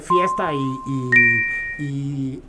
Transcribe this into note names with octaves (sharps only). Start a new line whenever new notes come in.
C6
A#6 D7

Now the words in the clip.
fiesta y, y, y